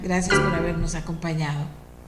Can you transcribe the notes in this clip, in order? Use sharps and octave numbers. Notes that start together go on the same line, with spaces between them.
D2 G4 B5 F6